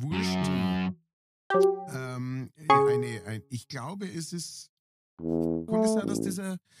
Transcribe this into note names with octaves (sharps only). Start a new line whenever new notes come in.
F#2 F#3
F#3 G4
C#3 G#4 C#6
E2
A3
A1